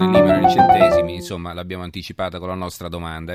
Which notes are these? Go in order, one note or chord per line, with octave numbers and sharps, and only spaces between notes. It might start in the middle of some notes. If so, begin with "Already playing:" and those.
Already playing: F#3
D3 D5
E5
F3
F#5
F3 G5
F#5
F3 E5
D5